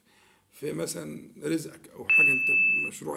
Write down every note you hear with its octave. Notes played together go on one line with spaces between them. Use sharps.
E7